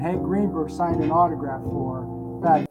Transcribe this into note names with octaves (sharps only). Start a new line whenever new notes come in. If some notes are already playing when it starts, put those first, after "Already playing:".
Already playing: D#2 C#3 F#3
D#2 C#3 F#3
C2 A#2 F3
C2 A#2 F3
C#3 E3 G3